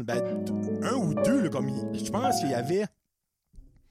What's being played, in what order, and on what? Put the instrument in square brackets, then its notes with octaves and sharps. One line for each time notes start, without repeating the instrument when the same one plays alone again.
[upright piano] F#3 D5
G#2
G#2
A3
F#3
G#2
D5
G#3 C#5
A2
G#3
A2
G#3
A2
F#5
F#3 F5
A2